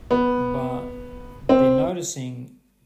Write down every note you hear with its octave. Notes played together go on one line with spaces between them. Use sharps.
B3
C4